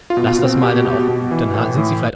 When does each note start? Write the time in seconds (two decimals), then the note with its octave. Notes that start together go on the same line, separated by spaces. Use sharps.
0.10 F4
0.17 B2
0.27 F4
0.39 B2
0.45 C4
0.62 B2 G4
0.85 B2
1.09 B2
1.31 E3
1.54 A2
1.78 A2